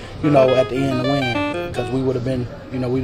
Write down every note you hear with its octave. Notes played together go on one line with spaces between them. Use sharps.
E3
A3
G#4
F4
D#4
D5
G5
D4
F3
F#4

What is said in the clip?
you know, at the end to win because we would have been, you know, we'd